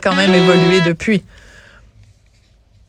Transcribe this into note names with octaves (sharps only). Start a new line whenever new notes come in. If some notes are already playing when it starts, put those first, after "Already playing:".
C#4
D4
F#3 E4